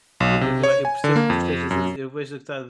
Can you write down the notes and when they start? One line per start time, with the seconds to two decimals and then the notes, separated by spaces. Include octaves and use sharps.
0.20 B1
0.41 C3
0.63 C#5
0.85 G#5
1.04 D3
1.16 A#3
1.30 F2
1.71 F#2